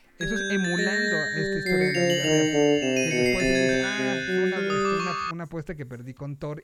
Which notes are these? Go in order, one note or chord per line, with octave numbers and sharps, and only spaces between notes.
G3 G#6
G6
G6
A6
G#3 A#6
A#6
A#6
G3
F#3 C7
C#7
F3 F7
F#7
D#3 F7
D3
C3 E7
D#7
B2 C#7
C7
C3 A6
G#6
G6
F#6
C3
F#3
G3 F6
D#6
D6
C#6